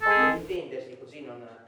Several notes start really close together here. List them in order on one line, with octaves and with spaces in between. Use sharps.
A4 G#3 G#4 C4